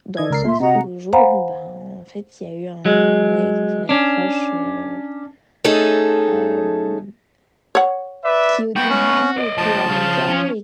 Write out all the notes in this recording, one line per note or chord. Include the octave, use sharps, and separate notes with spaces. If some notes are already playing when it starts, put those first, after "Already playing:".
D#3 A4 D5 D#5 G#6
C#2 A#4 C7
A#2 E5 C6
C3 F#4 D#5 F#5 A#5
C5 F5 F#5 G#5 A#5 B5
F#3 G#3
C#4 D4
A3 C#4 D#4 G#4 A4
C#5 F#5
B4 D5 E5
A3 B3 F#4 G5
C#4
D5 D#5
D2 F3 A5
C#3 F3 F5
C#4